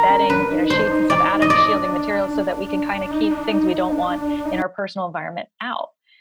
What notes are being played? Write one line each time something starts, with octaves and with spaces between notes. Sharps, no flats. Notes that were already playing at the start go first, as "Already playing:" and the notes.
Already playing: A#4
C#4
D4 B4
D#4
D4 C5
D#4
D#4 D5
D#4
D#5
D4 D5
D4
D#4
D4
D#4
D#4
D4
D4
D#4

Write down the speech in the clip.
bedding, you know, sheets and stuff out of shielding materials so that we can kind of keep things we don't want in our personal environment out.